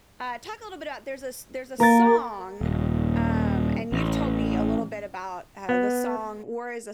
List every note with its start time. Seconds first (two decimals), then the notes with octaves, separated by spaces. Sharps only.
1.80 A#3 A#4 A6
2.61 D#1
3.92 A1
5.69 B3